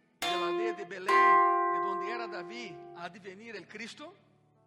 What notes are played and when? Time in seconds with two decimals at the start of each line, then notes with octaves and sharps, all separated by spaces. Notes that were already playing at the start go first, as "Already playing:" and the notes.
0.22 F4
1.08 F4 G4